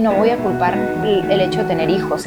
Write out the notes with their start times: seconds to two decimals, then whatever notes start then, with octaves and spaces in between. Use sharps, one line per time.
0.10 G#3 B3 D#4 E4
0.38 B2 F#4
0.67 G#3 B3 D#4
0.95 E2 F#4
1.23 D#3 A3
1.51 E2 F#4
1.79 D#3 A3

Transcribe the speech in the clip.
no voy a culpar el hecho de tener hijos,